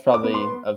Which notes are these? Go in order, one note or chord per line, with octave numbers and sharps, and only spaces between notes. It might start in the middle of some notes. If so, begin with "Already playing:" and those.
D6
B3
C6